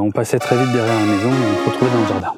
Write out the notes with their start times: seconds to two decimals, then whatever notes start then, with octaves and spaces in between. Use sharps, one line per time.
0.40 D5 F#5 D6 E6
0.86 C#5 F5 D6 B6 E7
1.31 C#4 F4 D#5
1.79 B3 C#4 D#4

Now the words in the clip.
On passait très vite derrière la maison et on se retrouvait dans le jardin.